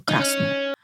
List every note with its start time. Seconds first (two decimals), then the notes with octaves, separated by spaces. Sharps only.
0.09 D#4
0.19 C#4